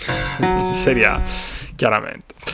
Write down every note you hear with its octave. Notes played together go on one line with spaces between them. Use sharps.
F#1
F#3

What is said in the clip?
in Serie A, chiaramente.